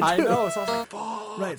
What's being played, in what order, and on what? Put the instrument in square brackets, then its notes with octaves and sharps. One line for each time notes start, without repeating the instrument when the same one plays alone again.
[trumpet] E5
[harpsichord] A#3